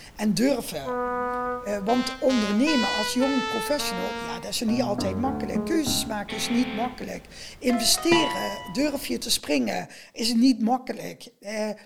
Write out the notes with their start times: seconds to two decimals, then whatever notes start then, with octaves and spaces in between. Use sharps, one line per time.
0.87 B3
1.88 C4
2.29 G#3
2.67 B4
3.21 A4
3.79 A#3
4.68 B2
4.98 F#2
5.23 D2
5.55 G#3
5.87 C#2
6.29 A3 C4
7.69 F4 E5
7.94 F#4 D#5
8.12 F5 A5 B5 C#6